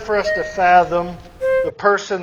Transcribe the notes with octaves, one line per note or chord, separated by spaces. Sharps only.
D#5
C5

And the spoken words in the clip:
for us to fathom the person